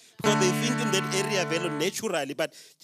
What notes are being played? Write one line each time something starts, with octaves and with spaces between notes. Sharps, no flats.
D3 A3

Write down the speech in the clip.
because they think in that area very naturally, but